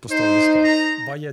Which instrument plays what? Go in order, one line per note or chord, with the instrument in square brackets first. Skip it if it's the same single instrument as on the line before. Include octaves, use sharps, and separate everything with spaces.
[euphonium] D#4 [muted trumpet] C5
[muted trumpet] A#5